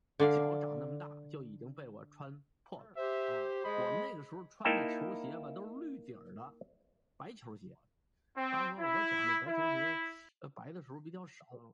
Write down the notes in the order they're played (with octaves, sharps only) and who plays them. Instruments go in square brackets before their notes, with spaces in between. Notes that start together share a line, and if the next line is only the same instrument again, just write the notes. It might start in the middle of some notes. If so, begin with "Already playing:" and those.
[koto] D3 D5 F5
[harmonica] G4 [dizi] C5 [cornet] E5
[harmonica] G#3 [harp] D#5 [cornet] B5
[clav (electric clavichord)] A#3 D#4 E4 E5 G5 A5
[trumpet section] C4
E4
E4